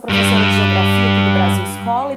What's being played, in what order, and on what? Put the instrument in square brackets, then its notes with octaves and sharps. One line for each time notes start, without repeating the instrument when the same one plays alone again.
[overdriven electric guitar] G2 G3